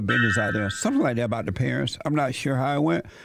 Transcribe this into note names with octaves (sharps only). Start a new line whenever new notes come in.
E6 F#6 G6 A6 A#6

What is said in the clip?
business out there. Something like that about the parents. I'm not sure how it went.